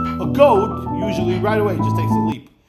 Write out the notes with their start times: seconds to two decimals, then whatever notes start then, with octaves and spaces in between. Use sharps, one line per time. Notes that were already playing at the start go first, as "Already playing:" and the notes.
Already playing: E2 E6
0.24 B2 B3 D4
0.55 E2 E6
0.71 D6
0.86 B2 B3 D4 A5
1.02 E5
1.17 A1 F#5
1.48 A2 A3
1.79 A1 B5
1.95 B5
2.10 A2 A3 A5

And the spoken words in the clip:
A goat usually right away just takes a leap.